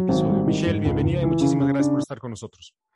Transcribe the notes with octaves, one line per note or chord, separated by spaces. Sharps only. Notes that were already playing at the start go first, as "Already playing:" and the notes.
Already playing: F#3
G#1
G3
D#3
G#2
C#2
C#2
E3
C#3
C#3
D4